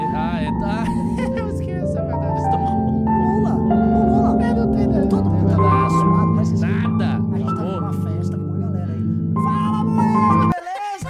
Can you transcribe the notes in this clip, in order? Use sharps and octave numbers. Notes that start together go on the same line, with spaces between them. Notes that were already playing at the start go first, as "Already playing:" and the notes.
Already playing: D2 F3 A5
C2
A#2
C2
A#5
F3 A5
C2
A#2 A#5
C2
G3 C5
F2
D3
F2
G3 D5
F2 E5
D3 A#5
F2 A5
F3 G5
D2
C3
D2
F3 A5
D2
C3
D2
G3 F5
C2
C3
C2
G3
C2
C3
C2
G3
G2
E3
G2
G3 C6
G2 D6
E3 C6
G2
A2
A2
G3
G3
A2 D6
A2
G3
G3
F3 E6
G2
D3 D6
G2
F3
G2
D3
G2
G3
A2
E3
A2
G3 C6
A2
E3
A2
G3 A#5
G2 C6
E3 D6